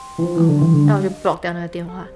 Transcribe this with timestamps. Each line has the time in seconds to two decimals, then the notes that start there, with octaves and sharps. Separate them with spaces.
0.18 E3
0.23 F3
0.36 E3
0.49 D3
0.61 E3
0.74 D3